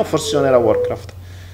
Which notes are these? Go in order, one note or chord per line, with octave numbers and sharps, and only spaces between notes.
A4
B4
C#5
B4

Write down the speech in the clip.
o forse non era Warcraft?